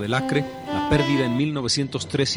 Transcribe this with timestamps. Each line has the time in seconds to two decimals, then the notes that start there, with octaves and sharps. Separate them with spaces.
0.10 C4
0.67 D4
0.96 E4